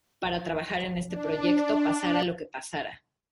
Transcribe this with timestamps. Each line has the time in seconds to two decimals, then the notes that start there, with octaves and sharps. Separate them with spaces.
1.09 D4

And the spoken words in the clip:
para trabajar en este proyecto, pasara lo que pasara.